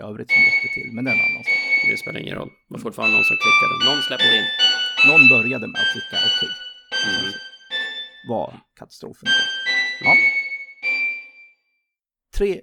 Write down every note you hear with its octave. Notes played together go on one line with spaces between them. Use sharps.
C#7
D7
C#7
E6
D6
F#6
A6
F#6
E6
G6
F#6
G6
A6
G6
B6
C#7
D7